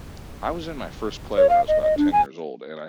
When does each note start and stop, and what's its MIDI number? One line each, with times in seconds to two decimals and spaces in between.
1.37 1.47 73
1.49 1.61 77
1.68 1.81 75
1.82 1.97 75
1.97 2.09 62
2.12 2.21 80